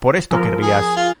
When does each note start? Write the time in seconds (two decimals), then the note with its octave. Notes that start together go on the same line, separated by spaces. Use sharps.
0.31 F3 A#4
0.63 G#4
0.97 F4